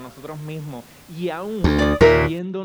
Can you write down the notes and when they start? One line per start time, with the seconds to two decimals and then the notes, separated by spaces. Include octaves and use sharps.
1.64 D2
1.79 D5 D#6
2.01 D#2 A#2 A#4 E5